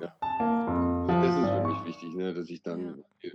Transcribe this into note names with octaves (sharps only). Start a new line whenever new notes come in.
A5
A#3
F2
F3
G#1
C#6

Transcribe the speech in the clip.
Ja. Super cool. Also das ist für mich wichtig, ne, dass ich dann ja.